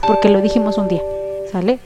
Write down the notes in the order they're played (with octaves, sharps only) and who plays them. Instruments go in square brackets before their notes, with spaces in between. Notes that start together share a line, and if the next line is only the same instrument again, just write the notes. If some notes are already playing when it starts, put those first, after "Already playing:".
[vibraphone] G4 D5 [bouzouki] A5